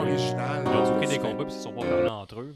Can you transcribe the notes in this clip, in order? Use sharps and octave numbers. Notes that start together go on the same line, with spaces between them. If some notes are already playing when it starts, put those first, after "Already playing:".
Already playing: B2 F#3 A#3 D4 F#4
G3 C4 D#4 F#4
F2 D3 F3